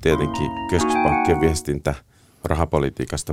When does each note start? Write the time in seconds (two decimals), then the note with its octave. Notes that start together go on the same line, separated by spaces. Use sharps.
0.11 A#3 C#4 E4 C6
0.34 A#5
0.57 A#5
0.78 A#3 D#4 F#4 G#5
0.90 G#5
0.95 G5
1.12 F#5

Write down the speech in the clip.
tietenkin keskuspankkien viestintä rahapolitiikasta